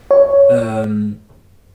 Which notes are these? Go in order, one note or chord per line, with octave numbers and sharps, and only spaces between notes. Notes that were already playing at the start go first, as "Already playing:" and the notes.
C#5